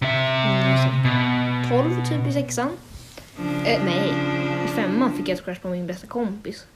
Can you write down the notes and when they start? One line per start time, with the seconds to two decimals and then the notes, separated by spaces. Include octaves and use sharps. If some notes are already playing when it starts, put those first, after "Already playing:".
0.02 C3 E5
1.05 B2
3.37 C#3 F3 D4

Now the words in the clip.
mm, måste jag tänka, 12 typ i sexan. Eh, nej, i femman fick jag ett crush på min bästa kompis.